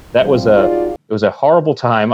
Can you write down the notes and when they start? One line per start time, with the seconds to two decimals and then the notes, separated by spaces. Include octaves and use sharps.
0.20 C3 F3 G3
0.53 D#4 F4 F#4 G#4 D5